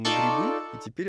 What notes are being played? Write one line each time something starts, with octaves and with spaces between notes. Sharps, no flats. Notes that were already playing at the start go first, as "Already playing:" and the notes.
D#4 F4 A4 D5 C#6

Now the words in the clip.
на грибы, и теперь